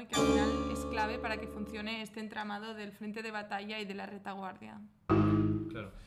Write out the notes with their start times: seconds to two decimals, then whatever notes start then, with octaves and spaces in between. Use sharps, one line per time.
0.14 D2 C#4 G5 D6
5.10 G#1 G#2 E4 F#4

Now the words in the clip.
Y que al final es clave para que funcione este entramado del frente de batalla y de la retaguardia. Claro.